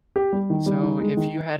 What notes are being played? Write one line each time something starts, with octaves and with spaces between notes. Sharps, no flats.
G4
G3
D#3
G3
D#4
G#3
D#3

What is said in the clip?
So if you had